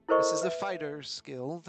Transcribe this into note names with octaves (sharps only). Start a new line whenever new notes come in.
E4 A4 A#4 C5 D#5 C#6
B4 E5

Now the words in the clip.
This is the fighter's guild.